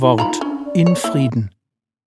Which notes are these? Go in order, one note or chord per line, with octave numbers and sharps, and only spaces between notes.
E4
D#4 F4 A#5 B5
C#4 D4
D5
C#5
A#3 E4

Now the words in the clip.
Wort in Frieden.